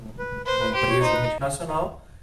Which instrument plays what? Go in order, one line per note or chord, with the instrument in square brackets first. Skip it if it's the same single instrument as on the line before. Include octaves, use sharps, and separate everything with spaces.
[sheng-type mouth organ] B4
[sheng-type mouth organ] B4 [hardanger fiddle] C5
[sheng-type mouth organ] B4
[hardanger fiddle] G4 [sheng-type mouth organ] C5
[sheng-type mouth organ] C#5
[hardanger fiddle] D#4 [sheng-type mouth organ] C5
[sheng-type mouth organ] B4